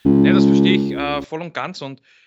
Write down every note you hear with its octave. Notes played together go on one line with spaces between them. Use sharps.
C#2